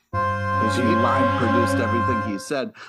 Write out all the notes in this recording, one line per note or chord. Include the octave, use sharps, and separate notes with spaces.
G2 F4 C5
C#4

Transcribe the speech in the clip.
because you line produced everything he said.